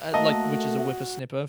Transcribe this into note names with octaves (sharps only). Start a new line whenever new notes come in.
A3 A#3 F#4 A4 D#5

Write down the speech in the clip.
uh, like which is a whippersnipper